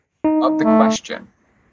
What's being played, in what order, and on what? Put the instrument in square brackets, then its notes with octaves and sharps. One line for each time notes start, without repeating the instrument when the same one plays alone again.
[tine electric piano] D#4
[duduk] A3